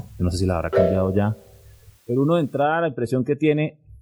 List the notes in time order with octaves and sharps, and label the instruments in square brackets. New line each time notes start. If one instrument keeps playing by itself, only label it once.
[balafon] G4 A#4 B4 C#5 D#5 E5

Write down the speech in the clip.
no sé si la habrá cambiado ya. Pero uno de entrada, la impresión que tiene,